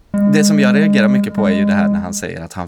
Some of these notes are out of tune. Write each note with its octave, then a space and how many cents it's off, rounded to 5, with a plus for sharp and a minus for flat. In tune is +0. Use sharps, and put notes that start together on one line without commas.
G#3 -35
G#3 -25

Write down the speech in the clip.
det som jag reagerar mycket på är ju det här när han säger att han